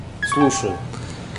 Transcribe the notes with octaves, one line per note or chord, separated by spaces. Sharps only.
G#6
C#6
G5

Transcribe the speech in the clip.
Слушаю.